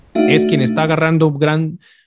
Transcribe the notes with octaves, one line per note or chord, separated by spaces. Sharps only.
A3 D4 D#4 F#4 E5 F5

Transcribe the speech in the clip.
es quien está agarrando gran,